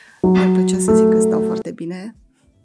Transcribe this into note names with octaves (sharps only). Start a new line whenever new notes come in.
F#3
A3